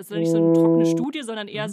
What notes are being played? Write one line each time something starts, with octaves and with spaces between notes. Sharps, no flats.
E3